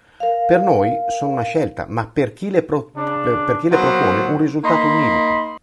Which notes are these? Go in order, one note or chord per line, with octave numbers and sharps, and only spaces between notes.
A#4 F5
C#3 D4
F#3 A#3 B3 C5
A#3 D#4 B5 C6